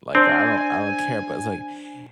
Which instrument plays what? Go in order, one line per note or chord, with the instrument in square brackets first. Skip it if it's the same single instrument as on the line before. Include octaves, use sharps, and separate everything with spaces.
[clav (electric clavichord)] C4 [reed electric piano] D4 C5 [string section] G#5